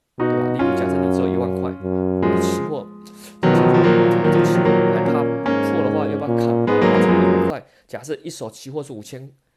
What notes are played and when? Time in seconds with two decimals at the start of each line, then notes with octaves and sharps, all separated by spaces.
0.19 B2 D#4 F#4
0.59 F#2 C#4 F4
1.82 F#2
2.22 F3 G#3
3.43 B2 D#3 F#3
3.53 F3
3.64 D#3
3.74 F3
3.84 A#2 F#3 A#3
4.24 A#2 D#3 F#3
4.34 F3
4.45 F3
4.55 D#3 F#3
4.65 A#2 F#3 A#3
5.05 A#3 C#4
5.46 G#2 A#3 C#4
6.27 A#2
6.67 G#2 G#3 B3
6.82 F#3 A#3
6.94 F#3 A#3
7.09 F#2 F3 G#3